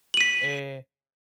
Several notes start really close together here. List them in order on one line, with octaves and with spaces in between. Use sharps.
F#7 D#7 B6